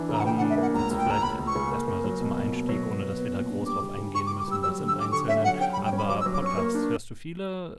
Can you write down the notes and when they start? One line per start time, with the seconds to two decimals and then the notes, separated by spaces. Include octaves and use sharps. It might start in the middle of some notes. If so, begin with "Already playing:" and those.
Already playing: E3 D4
0.09 C#3 A#5
0.20 F#5
0.25 C#3 G5
0.37 F#5
0.41 D4
0.50 E5
0.57 A#3 F#5
0.74 C#2 A#5
0.91 C#2
0.97 G5
1.06 C#2 A#5
1.23 C#2 B5
1.39 C#2
1.47 C#6
1.55 C#3
1.71 A#3
1.87 A#3
2.04 F#3
2.20 B2
2.37 A#3
2.52 B2
2.69 F#3
2.85 B3
3.01 B3
3.17 B3
3.33 A#2
3.50 D4
3.66 G3 D6
3.82 C#3
3.98 C#3
4.15 C#3 C#6
4.27 D6
4.31 G3
4.39 D6
4.48 G3 E6
4.63 F#3 E6
4.79 D3
4.88 E6
4.96 C#4 D6
5.12 D3 C#6
5.28 C#4 E5
5.44 F#3 F#5
5.60 C#4 G5
5.73 B5
5.77 G2
5.85 G5
5.93 C#4 B5
6.09 F#3 D6
6.21 E6
6.26 F#3
6.33 D6
6.42 C#4 C#6
6.57 A#3
6.75 D4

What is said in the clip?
Ähm, jetzt vielleicht erstmal so zum Einstieg, ohne dass wir da groß drauf eingehen müssen, was im Einzelnen. Aber Podcasts, hörst du viele?